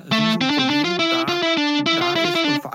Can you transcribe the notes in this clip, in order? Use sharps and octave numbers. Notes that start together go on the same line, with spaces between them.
A3
C4
D4
C4
D4
F4
E4
F4
E4
D4
E4
F4
E4
F4
E4
D4